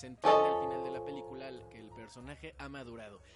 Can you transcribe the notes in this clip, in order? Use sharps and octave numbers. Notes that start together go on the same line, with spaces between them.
F3 C#4 A4 D#5